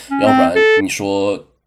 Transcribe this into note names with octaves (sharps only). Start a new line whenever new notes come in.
C#4
C4
A4